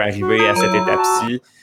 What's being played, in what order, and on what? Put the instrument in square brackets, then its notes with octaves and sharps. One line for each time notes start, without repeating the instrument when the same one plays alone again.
[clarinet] F#4
[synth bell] F4 D7 [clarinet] D#6
[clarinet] F#3 [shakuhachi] A#4 [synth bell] A#5 E6
[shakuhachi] E4
F#4
[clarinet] A5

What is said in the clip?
arriver à cette étape-ci.